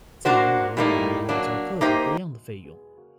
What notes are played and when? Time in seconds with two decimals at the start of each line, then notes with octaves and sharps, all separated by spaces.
0.25 A#3 D4 F#4 C5
0.77 A2 G3 A#3 D#4
1.29 F#3 A#3 D4
1.81 A#3 D#4 G4 C5 D#5